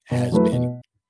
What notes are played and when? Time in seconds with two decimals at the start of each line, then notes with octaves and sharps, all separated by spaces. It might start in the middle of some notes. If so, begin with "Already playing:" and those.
0.11 B2
0.32 F#3 A3 E4 B4
0.52 B2